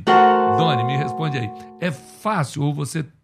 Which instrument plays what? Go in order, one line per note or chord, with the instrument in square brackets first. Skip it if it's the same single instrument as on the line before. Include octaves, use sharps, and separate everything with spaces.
[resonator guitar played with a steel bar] A3 F#4 A#4 C5 F#5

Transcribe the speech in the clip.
Doni. Doni, me responde aí. É fácil ou você,